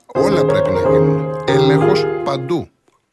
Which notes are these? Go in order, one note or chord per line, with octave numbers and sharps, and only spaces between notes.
D#2 C#3 G#4 C5
G#4 C5
A#4 C#5
C5
A#4
D#2 C#3 G#4 C5
D#2 C#3 G4 A#4
G4
F4 G#4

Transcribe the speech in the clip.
Όλα πρέπει να γίνουν. Έλεγχος παντού.